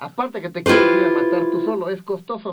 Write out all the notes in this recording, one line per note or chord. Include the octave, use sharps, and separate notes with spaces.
E4 F4 G4 B4 C5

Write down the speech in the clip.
Aparte que te quieres ir a matar tú solo, ¿es costoso?